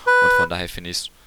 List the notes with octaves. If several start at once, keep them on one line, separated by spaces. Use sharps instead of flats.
B4